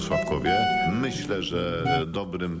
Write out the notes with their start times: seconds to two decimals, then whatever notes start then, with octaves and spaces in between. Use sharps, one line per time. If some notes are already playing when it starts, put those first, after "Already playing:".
Already playing: E3 G3
0.10 F#3 E5
0.28 G3
0.46 A#3 F#5
0.69 F#3
0.92 E3
1.15 D3
1.50 B2
1.80 D3
1.84 C#3 F#5